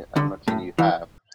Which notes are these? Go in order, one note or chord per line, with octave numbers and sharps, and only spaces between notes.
D3
A2
E3